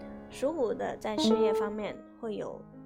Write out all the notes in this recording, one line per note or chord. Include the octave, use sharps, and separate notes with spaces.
D#4
A3
A4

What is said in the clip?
属虎的在事业方面会有